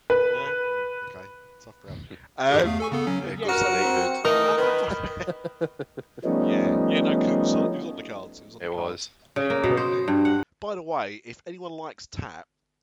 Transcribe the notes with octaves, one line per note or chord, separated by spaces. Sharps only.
B4
G2 G4 G#4
E2 A3 F5
A4 G#5 C#6
C#3 B3 A4
F#3 C#4
G2 F#3 F#4 A#4
C4
E3 A3 D#4 A#4
D#3 B4
F3 G3 A3 B3 C#4 D#4
C#3
A#3
B2
C5
G2
F#5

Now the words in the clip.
Yeah. Hmm, okay. Tough crowd. Um, Yeah, But it goes so- the knighthood. am I right? yeah. Yeah. No, 'cause it was on, it was on the cards. It was on It the cards. was. me and Queenie. By the way, if anyone likes tap,